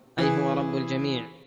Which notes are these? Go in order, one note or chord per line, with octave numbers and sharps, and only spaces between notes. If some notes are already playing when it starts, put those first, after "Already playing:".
E3 G#4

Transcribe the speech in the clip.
أي هو رب الجميع